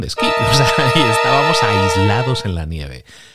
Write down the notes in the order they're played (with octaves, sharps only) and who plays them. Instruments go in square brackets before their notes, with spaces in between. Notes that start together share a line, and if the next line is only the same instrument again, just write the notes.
[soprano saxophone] A#4 [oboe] D#5 [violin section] E5 A5 E6